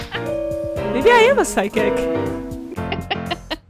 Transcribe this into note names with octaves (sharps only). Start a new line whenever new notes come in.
E4 C#5 D5
G#3 A#3
E3 A#3 C4 E4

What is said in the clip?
Maybe I am a psychic.